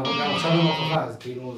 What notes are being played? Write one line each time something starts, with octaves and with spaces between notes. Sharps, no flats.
A#3
G3
F3
D#3